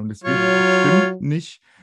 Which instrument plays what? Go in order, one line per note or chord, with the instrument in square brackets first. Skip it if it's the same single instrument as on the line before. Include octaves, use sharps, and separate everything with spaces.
[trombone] F#3 [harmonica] F4 C#5